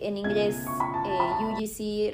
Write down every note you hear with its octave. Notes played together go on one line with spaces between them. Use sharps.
C#2 B2 A3 C#4 G#6
C#6
B5
A5
A5
B5
A5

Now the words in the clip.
en inglés eh, UGC